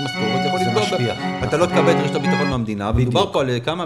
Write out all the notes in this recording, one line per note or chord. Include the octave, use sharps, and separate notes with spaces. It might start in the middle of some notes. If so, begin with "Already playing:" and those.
Already playing: F#5
C#3 F#3
B2 G#3
C#3 F#3 F#5
C#3 F#3
F#3 G#5